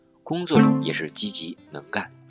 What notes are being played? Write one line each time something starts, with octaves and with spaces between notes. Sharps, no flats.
D3 A3 C4